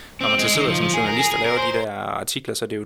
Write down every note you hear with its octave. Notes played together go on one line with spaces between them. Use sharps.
C4
G#3
D#3
F3
F3
G#4
A#4
G#4
G#4
A#4
C5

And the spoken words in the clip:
når man så sidder som journalist og laver de der artikler, så er det jo